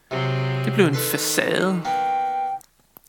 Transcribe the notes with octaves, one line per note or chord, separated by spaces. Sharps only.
C3 F#3 C4 G#4
D#3 A4 B4 C6
A#3 B3 G5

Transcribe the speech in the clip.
Det blev en facade.